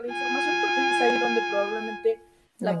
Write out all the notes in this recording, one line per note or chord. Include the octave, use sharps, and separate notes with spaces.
F4 G#5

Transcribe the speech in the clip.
la información porque es ahí donde probablemente la